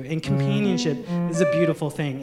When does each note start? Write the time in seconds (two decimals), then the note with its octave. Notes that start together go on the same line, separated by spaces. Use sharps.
0.24 C#3
0.66 B3
1.05 F3
1.36 D5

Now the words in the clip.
And companionship is a beautiful thing.